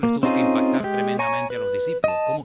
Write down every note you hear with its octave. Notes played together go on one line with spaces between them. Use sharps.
A#3
C4 C#4 D#4 F4 G#4
G#3 G4
C#5 G#5 A#5 C#6
B4
D#5 A5